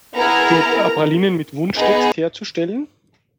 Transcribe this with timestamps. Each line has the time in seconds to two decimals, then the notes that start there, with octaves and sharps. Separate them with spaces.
0.16 B3 E4 G#4 A#4 A#5
1.76 B3 D#4 G#4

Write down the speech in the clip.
die Pralinen mit Wunschtext herzustellen